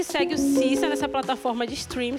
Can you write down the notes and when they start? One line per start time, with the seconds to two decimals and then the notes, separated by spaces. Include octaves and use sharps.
0.20 F4
0.38 C#4
0.57 C5
0.75 G#4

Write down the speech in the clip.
e segue o Cissa nessa plataforma de stream